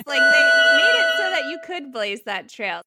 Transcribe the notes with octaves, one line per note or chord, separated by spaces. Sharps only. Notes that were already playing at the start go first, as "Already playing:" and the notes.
E5 F#6